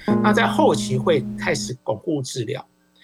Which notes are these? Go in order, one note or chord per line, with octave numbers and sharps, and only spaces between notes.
A#2 G#3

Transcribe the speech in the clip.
那在后期会开始巩固治疗。